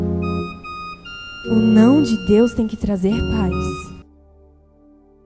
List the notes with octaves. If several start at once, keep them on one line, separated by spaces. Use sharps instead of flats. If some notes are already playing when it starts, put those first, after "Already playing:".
Already playing: F2 F3 G#3
D#6
D#6
F6
A#2 F#3 A#3
D#2 C#3 F#3 F6
D#6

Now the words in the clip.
o não de Deus tem que trazer paz.